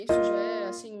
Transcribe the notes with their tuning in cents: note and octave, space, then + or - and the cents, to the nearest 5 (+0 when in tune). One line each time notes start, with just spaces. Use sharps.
A#3 +0 F4 +0 D#5 +0